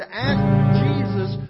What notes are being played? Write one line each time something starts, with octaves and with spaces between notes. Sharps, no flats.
A#1 A2 C#3 G3